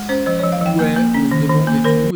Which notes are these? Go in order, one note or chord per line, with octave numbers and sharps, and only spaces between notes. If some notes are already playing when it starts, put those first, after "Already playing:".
Already playing: G#3
C#4 C5
F3 C5
F3 C#5
F5
F3 G5
A#3
A#3
C#4
D#3
D#3
A#3
D#3 A#4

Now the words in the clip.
Ouais, on se demande et tout.